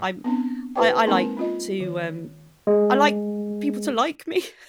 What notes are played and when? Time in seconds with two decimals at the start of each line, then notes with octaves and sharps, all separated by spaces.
0.24 B3 C4 D4
0.75 E4 G4 B4 C5 D5 G5
1.07 G#3 A#3 C4 D#4 A#4
1.37 C#4 F4 D#5
1.80 D#3
2.67 G#3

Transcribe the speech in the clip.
i'm i i like to um i like people to like me